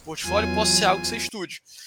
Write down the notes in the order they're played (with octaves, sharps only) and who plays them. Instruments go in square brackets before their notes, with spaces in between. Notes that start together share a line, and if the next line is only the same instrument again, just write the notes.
[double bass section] E2 F#3 [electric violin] F4 G#5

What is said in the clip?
portfólio possa ser algo que você estude.